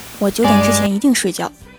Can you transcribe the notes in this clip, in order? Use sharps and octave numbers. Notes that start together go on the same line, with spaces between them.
G2 G#3 D5 G#5